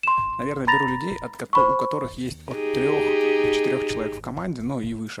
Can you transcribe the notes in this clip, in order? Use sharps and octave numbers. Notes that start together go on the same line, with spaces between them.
C6 E7
A#5 B5 A6 A#6 F7
C5 B5 C#6
D#4 G4 G#4